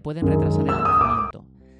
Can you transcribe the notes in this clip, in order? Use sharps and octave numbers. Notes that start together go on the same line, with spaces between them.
F#2 D#3 G#3
E6
D#6
D6